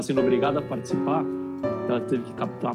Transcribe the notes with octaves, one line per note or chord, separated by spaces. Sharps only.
B2 G3 C#5
C#3 F#3
A2 F#3 D5
B2 F#3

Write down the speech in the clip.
sendo obrigada a participar, ela teve que captar